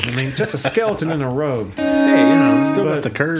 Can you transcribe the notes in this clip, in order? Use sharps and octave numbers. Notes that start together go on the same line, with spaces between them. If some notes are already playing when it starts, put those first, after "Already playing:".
C#4 D#4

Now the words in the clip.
I mean, just a skeleton in a robe. Hey, you know, Still got the curves.